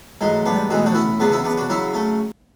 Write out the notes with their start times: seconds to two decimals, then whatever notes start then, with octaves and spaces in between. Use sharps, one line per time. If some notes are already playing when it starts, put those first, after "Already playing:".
0.21 A1 G#2 F#3 G#3
0.46 B3 D4
0.70 B1 A2 E3 F#4
0.86 D4 F#4
0.94 C#4 E4
1.20 E2 C#3 F#3 B3 D4
1.32 C#4 E4
1.44 B3 D4
1.57 D4 F#4
1.70 F#2 C#3 F#3 C#4 E4
1.94 A3 C#4